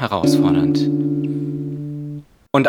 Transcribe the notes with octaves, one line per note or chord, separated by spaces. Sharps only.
D3 C#4 D4 F4